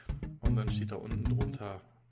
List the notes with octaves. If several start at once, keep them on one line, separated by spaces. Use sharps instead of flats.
C#3
D#3
B2
G#2
G#2
B2
C#3